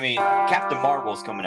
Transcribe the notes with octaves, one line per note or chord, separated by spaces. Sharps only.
G3 F4